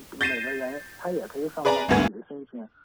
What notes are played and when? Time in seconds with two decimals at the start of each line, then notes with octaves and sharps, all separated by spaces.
0.21 G6 A6 A#6 C7 D#7 E7
1.65 G#4 B4 D5 G#5 A#5
1.88 G#1 D2 G2 B3 G#5 G#6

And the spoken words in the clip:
每个人他也可以上传自己的心情，